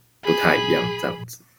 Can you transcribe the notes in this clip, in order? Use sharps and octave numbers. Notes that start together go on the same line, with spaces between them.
G#4 B5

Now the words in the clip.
不太一样。这样子，